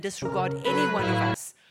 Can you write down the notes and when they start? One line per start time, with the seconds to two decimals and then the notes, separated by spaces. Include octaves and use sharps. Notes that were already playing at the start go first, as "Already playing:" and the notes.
0.22 C#3 A#4
0.65 F#3 A4 B4 B5
0.99 A2 F#3 E4 F5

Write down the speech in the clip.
disregard any one of us,